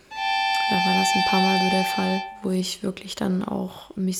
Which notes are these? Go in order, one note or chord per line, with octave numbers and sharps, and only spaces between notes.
G5 A5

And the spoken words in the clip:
da war das ein paar Mal so der Fall, wo ich wirklich dann auch mich